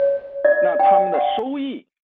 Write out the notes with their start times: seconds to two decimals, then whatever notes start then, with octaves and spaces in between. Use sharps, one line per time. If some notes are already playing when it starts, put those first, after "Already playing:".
Already playing: C#5
0.45 D5
0.79 G5
1.14 F#5